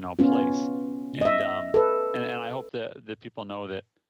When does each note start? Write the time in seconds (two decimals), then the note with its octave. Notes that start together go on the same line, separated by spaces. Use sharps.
0.19 B3 C#4 F4
1.21 D#5 E5
1.74 A4 B4